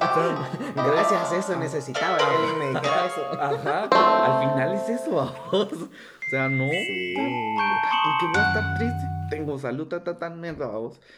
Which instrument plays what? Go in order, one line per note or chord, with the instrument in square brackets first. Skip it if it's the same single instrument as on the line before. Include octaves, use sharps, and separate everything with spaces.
[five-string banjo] F#4 G4 A4 C5 G5
G#4
E4 G4 D#5
F3 D5 E5 A5
G#3 C#4 D4
[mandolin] A4 D5 E5 F5
A#4 B4 B5 C6
G#4 C#5 F5 C#6
[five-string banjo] A3 C4
[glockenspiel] C7
B6 C#7 E7 F#7
G#5 A5
A5 A#5 C#6 G6 D7
C6 C#6 D#6 C#7 E7 F#7
[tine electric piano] F#2 D#3 [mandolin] F#5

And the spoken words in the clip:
O sea, Gracias, eso Ah, necesitaba que alguien me dijera eso. Ajá, al final es eso, vamos. O sea, no. Sí. puta, ¿Por qué voy a estar triste? Tengo salud, ta, ta, tan mierda, vamos.